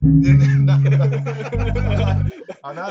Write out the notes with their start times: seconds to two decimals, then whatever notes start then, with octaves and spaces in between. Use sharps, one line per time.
0.02 C2 D#3 C#4
0.28 C#3
1.54 G1